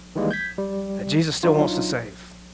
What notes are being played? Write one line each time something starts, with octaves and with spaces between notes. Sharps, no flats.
D#3 E3 G3 G#3 A#3
G6 G#6 B6
G3
F#3 D4 D#4 F4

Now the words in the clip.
that Jesus still wants to save,